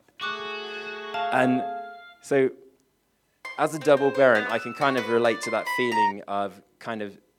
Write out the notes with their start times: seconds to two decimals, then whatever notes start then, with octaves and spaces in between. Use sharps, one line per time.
0.21 A3 F#4 G#4 C#6 D6 F#6
1.14 F5 A5
3.45 C6
3.81 C4
3.97 C5
4.15 C5
4.35 B3
4.49 E6
4.81 F#4
4.98 B4
5.25 D5
5.43 C6
5.66 B5
5.92 A#5